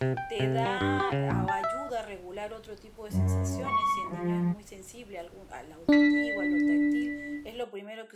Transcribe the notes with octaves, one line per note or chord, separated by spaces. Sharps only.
C3
G5
C3
G3
G2
G4
C#3
A#1
A5
E5
F#2
C#6
F3
D4 B6